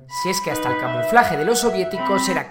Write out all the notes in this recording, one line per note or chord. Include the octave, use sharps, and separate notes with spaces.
B5
D#4 B4
E5
F#5
E5
C4 B5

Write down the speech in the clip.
Si es que hasta el camuflaje de los soviéticos era